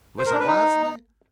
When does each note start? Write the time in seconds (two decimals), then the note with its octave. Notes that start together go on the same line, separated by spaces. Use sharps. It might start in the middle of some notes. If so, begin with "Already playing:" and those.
0.19 C5
0.26 A#4
0.33 D4
0.40 B4
0.47 D#4